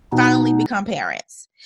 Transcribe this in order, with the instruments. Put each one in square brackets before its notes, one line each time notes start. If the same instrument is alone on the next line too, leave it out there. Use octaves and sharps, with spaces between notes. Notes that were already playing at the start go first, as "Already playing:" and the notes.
[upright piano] B2 [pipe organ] D#4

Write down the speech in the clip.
finally become parents.